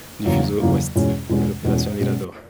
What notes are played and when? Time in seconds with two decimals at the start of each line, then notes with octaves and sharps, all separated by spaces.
0.25 E2 C#3 F#3 A#3
0.60 E2 C#3 F#3 A#3
0.96 E2 B2 G#3 C#4
1.30 E2 B2 G#3 C#4
1.65 E2 B2 G#3 C#4
2.00 B2 G#3 C#4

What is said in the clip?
du fuseau ouest de l'opération Mirador.